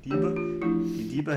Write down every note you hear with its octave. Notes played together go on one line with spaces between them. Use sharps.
E3 A3 D4 G4
F4
F3 A3 D4 E4